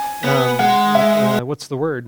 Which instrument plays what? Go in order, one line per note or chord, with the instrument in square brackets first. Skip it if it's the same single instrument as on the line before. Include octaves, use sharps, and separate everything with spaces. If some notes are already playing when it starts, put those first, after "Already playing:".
Already playing: [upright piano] G#5
[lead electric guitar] B3
[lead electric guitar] G#3 [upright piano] F#5
[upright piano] E5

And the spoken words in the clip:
um, uh, uh, what's the word?